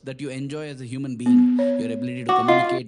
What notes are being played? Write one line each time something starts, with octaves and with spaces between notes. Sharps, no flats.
B3
C#5
F#4 D6
F4 D#5